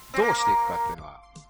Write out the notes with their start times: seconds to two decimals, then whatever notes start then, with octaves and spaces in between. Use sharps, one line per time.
0.14 C4
0.22 A#3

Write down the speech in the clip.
どうしていくかっていうのは、